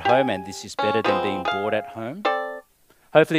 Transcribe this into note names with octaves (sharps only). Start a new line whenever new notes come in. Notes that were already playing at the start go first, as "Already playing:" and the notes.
G4 G#5
C#4
F3 G#3 B3 C4
G#4 F5
C4 A4 D5